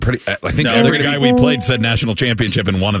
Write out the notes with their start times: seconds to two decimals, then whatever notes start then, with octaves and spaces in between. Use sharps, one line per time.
0.74 A#3
1.22 B3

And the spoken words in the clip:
Pretty, I think No, every guy be- we played said national championship in one of